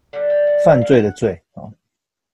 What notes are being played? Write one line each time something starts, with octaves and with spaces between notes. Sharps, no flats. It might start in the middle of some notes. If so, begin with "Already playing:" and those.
D3 G3 F#5
G5
F#5
E5
F5
G5
F#5